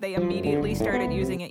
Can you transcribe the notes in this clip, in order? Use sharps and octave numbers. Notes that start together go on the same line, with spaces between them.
F3
F#2
D3
F#1
A2
B3
C#2
C3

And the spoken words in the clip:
They immediately started using it.